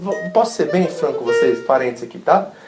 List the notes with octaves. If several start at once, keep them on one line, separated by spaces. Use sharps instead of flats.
D#5
D5
C5
B4
A4
A#4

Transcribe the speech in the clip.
posso ser bem franco com vocês, parentes aqui, tá?